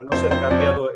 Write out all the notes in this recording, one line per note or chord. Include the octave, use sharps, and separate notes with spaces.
F2 C5
F2 C5
F2 D5
C#5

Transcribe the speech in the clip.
no ser cambiado